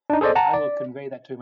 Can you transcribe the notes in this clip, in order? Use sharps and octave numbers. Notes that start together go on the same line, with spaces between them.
D4 D#4
G#4 A4 C5 D5 D#5
F#5 A5 A#5
D5